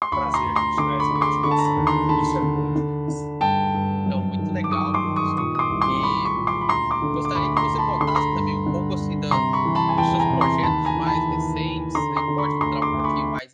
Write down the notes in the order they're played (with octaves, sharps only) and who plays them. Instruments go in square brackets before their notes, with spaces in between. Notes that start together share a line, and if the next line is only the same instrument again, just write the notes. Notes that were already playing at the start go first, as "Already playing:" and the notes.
[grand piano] C6
D2 B5 C#6
A#5 C6
D2
A#5 C6
D3 C6 D6
B5 C#6
D3 C#6
C6 D6
D3 B5 C#6
A5
A#5
A5 B5
D#2
A#5 C6
D3 A5 B5
D3
D3
D3
G2 G5 A5
G2
F#2
D#3
D6
D#3 C#6 D#6
C6 D6
D#3
C#6 D#6
A#2 C#6 D#6
D#6
C6 D6
C2
C6 D6
A#2 B5 C#6
B5 C#6
A#2
C6 D6
B5
D2 A#5 C6
C6 D6
D3
D6
D2 B5 C#6
A#5 C6
D2
A5 B5
D3 C6
B5
A#5 C6
G2
D3
G2
C3 A#5 C6
B5 C#6
E3
A5 B5
G#5
E2 G5 A5
G#5 A#5
C3
A#5 C6
D#2 A5 B5
G#5 A#5
E3
A5 B5
D#2
E3
D3 A#5 C6
A#5 C6
D3
B5 C#6
D2 A#5 C6
C6 D6
D2
D6
B5 C#6